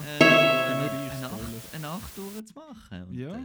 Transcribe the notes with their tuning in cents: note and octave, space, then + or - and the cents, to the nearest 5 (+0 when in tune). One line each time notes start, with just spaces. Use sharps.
C#5 -5 E5 +0